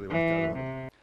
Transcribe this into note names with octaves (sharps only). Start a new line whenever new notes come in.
E3
C3